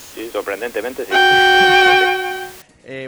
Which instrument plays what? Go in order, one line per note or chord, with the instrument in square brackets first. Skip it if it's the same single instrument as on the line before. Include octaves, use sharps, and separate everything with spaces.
[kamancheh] F#4 G5